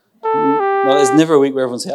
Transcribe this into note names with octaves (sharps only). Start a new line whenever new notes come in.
A4
G4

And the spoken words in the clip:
There's never a week where everyone's here.